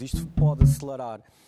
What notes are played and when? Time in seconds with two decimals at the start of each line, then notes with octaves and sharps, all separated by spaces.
0.13 E3
0.37 D3
0.61 C#3